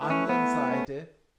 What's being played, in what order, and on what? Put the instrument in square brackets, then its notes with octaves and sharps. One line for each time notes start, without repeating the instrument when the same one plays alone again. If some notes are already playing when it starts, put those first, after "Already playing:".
Already playing: [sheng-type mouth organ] A3 E4 B4
[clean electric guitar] C#4
B3
[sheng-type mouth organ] A3 C#4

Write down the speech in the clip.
anderen Seite,